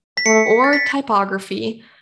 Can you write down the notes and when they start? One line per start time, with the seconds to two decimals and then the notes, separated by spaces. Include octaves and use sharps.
0.17 B6
0.26 A3 C#7
0.64 A6
0.73 B6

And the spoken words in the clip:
or typography